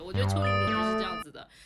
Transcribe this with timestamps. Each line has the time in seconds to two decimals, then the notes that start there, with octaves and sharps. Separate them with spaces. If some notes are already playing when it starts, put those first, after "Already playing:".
0.14 G2
0.42 D#6 A6 D7
0.67 A3